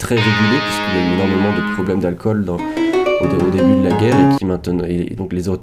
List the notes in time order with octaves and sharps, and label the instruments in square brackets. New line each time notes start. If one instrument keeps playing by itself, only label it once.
[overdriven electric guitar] G#3 D#4
[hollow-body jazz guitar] D#4
E4
F#4
D5
C#3
G2
C4
G#2
C#3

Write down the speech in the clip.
très régulé puisqu'il y a eu énormément de problèmes d'alcool dans au, début de la guerre et qui maintenant et donc les,